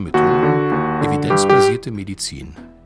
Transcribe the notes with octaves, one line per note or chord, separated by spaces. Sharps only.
D#2 F#4
D3
D#2
D3
G2 G4
G4